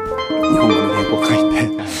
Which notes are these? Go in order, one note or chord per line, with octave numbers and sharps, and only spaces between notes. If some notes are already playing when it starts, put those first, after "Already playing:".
Already playing: A4
C5
C6
D#4
D#6
D#4
C6
A4 D6
C5
C6
D#4
D6
D#4